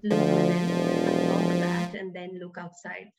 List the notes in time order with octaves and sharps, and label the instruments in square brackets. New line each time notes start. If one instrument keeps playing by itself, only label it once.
[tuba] D2 [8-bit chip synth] F3
[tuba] E1